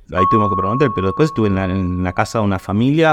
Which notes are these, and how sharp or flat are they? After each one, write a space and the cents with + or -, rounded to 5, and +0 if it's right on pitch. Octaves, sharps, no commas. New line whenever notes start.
C#6 -10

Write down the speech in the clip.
ahí tuvimos que parar un hotel. Pero después estuve en la, casa de una familia